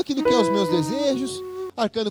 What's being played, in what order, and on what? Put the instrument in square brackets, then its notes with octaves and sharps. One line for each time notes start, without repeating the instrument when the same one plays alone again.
[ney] D#4
[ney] E4 [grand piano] B4
[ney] D#4
F#4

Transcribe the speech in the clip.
aquilo que é os meus desejos, arcando